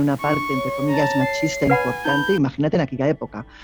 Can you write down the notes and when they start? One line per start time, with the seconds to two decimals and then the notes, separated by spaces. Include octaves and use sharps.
0.22 D4 C#6
0.55 C#5
0.89 A5 A#5
1.24 C7
1.70 B4 F#5 G#5 B5
2.05 D#4 B5 G6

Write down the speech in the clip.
una parte, entre comillas, machista importante, imagínate en aquella época.